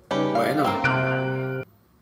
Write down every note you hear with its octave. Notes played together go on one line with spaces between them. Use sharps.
C#3 G3 C#4 D#4 G4 B4
F5
A#3 C4
C3 F6 F#6 D7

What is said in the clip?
Bueno, Porque me da miedo.